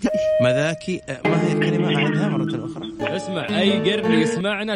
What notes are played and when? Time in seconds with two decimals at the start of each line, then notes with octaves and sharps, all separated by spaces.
0.08 D#5
1.25 D#3 G#3 D4 F4 G#4 A4
2.01 A3 D4
2.31 E4
2.99 D4 G#4 D5
3.48 G#3
3.66 A3 B3 F#4 D5
4.03 A3 A#3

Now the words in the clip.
مذاكي آه، ما هي الكلمة؟ أعدها مرة أخرى. اسمع أي قرني يسمعنا